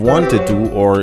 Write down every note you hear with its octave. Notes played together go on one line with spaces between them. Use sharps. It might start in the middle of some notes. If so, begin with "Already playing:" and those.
E3
C4
G4
F#4
F#3